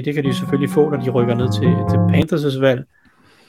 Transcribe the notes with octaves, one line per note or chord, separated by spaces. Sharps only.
F#3
F#3
G4
A#3
G#3
G#2
F3
G#2